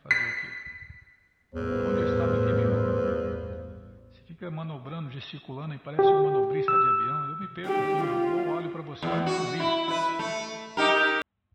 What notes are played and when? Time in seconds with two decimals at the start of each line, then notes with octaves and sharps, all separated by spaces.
0.11 B6
1.55 A1 E2 G2 A#2 B4 C5
5.99 G4
6.68 E6
7.66 G4
8.04 F4
9.02 E2
9.26 F#4
9.60 E4
9.88 E4 B4
10.19 A3
10.77 D#4 G4 A#4